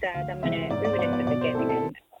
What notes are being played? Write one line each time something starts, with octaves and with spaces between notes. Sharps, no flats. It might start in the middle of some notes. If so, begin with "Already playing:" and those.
D2 F5
C3 E3 G#3 C4 E5
G#2 D5
D5
C5
F3 B3 D5
D5
B2 D5
C5
A3 C4 E4 A4
A4